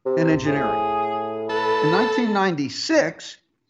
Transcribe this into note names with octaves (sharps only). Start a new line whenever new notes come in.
C3
A2 G#4
A4 B4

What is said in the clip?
and engineering. In 1996,